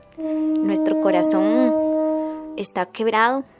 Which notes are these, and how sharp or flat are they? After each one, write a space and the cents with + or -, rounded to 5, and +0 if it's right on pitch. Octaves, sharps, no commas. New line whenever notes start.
D#4 +5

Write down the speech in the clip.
nuestro corazón está quebrado,